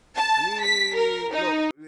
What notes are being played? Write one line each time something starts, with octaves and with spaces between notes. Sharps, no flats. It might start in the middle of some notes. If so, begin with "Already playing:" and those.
A5
B6
A#4
D#4